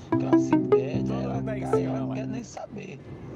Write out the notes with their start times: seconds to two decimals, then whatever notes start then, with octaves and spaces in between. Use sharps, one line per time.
0.12 C3 E4
0.33 E4
0.52 F#3 D#4
0.72 G#4
0.93 C2
1.34 C3
1.73 C3 A4